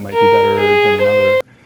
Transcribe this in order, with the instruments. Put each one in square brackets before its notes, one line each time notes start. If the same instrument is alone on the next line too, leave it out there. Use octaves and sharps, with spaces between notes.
[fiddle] A#4
G#4
C5